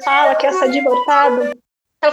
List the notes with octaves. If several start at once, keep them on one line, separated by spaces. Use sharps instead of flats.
F#5
D#5
C5
F#4
F5
B5
E6
B4
D5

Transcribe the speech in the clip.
fala, que é essa de ela